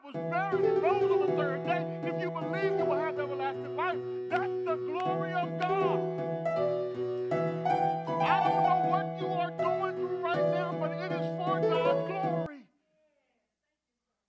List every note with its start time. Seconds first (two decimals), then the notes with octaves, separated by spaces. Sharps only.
0.14 E3
0.52 B2 G4
0.63 A4
0.76 G4
0.89 B2 F#4
1.01 G4
1.11 F#4
1.28 E3
1.65 E3
2.03 E3
2.41 E3
2.62 G4
2.71 F#4
2.79 B2 E4
3.16 B2
3.54 B2
3.92 B2
4.30 B2 F#4
4.68 B2
5.05 E3
5.42 E3
5.69 G4
5.80 E3 F#4
6.18 E3
6.45 E5
6.56 B2 D5
6.94 B2
7.31 E3 E5
7.65 F#5
7.70 E3 G5
8.07 E3 B5
8.20 G5
8.26 A5
8.41 F#5
8.45 E3 G5
8.64 F#5
8.83 E3
9.21 E3
9.58 B2 E5
9.96 B2
10.34 E3 D5
10.72 E3
11.10 E3
11.47 E3
11.62 A4
11.74 B4
11.85 E3 C#5
12.23 E3